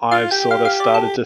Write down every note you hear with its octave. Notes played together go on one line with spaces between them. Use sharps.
F4 F5
G4 G5
F5
F5
D5
A4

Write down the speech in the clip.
I've sort of started to